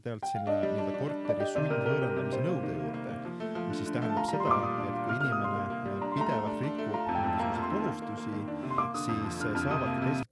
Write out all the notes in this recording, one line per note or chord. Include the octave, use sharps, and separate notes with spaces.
G5
F5
D4 D#5
G3
D4
D4
D4
D4 D5
G4 D#5
C3 D5
C3 A#4
G4 A#4
G4
A#4
C3
G3 C5
A#3
D#3
A#3
A#3
A#3
F3
A3
F3
D3
D3
A3
A5
F4 A#5
A#5
G3
C6
A#2 D6
G3 D#6
D4
F4
C3 F6
F6
A#3
D#6
G3 C6
A#3
A#3
G3
D4 A#5
C6
A3 A#5
A3
D4
D4
A3
F4 A#5
F2 A5
G5
F2 A5
A#3 A#5
F4
C6
D#3
A#3
A#3
A#3
D#3
D4
C3
C6
A#3 D6
D3 D#6
F2 D#6
F3
D3 F6
F2 F6
C3 D#6
A#3
C3